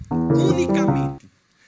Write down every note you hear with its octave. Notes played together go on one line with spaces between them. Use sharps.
E2
C#3 E3 A#3
F2
E3 G3
C#2